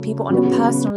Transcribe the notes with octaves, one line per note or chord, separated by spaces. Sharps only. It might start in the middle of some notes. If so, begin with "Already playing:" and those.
Already playing: C#3 F#3 A3
C#3 F#3 B3 F#4 B4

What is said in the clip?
people on a personal